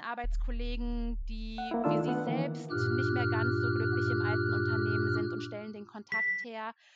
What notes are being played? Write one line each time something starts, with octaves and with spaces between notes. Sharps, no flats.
D#1
F#5
A#3 E4
D#3 A3 D4 F4 E6
B3 F#5
D#3 E3 A#3
G2 A#2 G4 F6 F#6
B6